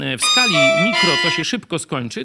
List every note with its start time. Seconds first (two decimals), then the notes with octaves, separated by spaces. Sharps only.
0.21 D#6
0.53 E5 D6
0.92 F4 B5